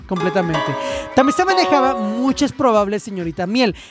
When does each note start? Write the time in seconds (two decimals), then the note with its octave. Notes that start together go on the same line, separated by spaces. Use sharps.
0.16 G#4 D6
0.53 D#4 C#5 B5 D6
1.18 D#6
1.50 F#4 C#5 A#5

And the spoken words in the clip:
Completamente. También se manejaba muchas probables señorita Miel,